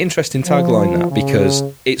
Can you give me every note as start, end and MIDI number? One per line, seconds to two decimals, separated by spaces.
0.46 1.07 53
1.10 1.65 49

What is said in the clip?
interesting tagline that because it